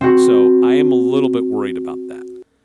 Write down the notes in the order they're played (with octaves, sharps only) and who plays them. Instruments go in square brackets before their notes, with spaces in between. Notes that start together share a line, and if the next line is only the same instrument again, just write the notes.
[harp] C4 F#4